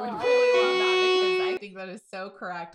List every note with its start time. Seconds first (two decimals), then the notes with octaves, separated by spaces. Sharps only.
0.22 B4
0.54 F#4